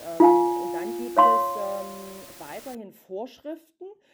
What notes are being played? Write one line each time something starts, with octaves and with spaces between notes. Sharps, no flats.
F4 F5 G#5
C#5 F5 C6